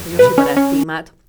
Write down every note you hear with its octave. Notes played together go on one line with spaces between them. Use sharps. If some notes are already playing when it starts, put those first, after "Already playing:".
B4
C#4
C#4